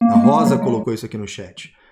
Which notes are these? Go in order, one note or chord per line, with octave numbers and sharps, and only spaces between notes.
A#3
G#3
A#3
F#3
G#3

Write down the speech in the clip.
A Rosa colocou isso aqui no chat.